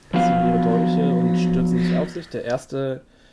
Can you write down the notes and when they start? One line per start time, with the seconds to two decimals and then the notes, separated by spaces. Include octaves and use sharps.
0.14 F3 F#3 B3 F5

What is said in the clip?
ziehen ihre Dolche und stürzen sich auf sich. Der erste